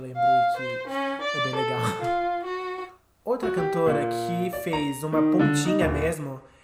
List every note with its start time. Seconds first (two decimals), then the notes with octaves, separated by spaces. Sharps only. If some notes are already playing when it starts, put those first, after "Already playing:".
0.17 F5
0.57 C5
0.88 C#4
1.22 D5
1.56 A4
2.02 F4
2.45 F#4
3.43 F#4
3.57 G4
3.86 A#2
4.53 D5
4.73 A#5
5.12 D#3
5.40 D3
5.65 D#4
5.80 D#1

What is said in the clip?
lembro e que É bem legal. Outra cantora que fez uma pontinha mesmo.